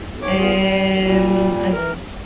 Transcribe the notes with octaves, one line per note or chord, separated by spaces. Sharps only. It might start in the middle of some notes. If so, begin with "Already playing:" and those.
G#2 C#5 D6
B3 F4 G#4
G3
A#2 G3
E3 A#4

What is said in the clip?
אה, אז